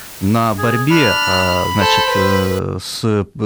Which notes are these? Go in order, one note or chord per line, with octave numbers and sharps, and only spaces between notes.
G#4
D4 B5 F6
A4 C5
B4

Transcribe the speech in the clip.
на борьбе а, значит, э, с